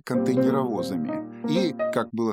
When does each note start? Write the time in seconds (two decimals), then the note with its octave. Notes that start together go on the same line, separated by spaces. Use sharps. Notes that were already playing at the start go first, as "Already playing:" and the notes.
0.14 A#2 G3 C4
0.37 C4
0.46 A#3
0.77 C4
1.09 D#4
1.44 A#3
1.55 C4
1.79 D#5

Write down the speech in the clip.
контейнеровозами. И, как было